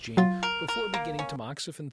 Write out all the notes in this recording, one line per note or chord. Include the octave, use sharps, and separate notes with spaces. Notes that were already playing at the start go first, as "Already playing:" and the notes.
F#3 F4
A#4
A#4
A#3
C#4